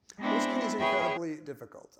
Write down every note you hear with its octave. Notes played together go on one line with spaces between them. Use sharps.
G#3 B3 C4 D4 E4
G#4 B4 C#5 E5 G5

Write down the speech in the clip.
Hosting is incredibly difficult.